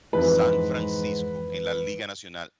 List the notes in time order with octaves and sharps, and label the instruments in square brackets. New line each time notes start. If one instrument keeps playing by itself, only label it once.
[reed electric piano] F2 E3 G#3 [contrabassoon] G#2 [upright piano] B4